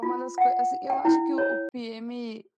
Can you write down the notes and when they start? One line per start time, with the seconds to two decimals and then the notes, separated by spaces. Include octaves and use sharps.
0.03 F4
0.38 F#5
0.90 G5
1.05 E4
1.38 C#5